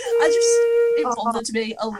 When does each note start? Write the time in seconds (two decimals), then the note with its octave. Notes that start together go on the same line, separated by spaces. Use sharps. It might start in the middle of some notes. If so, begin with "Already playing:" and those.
0.06 B4
0.10 A#4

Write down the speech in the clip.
I just it Oh, bothered me a lot.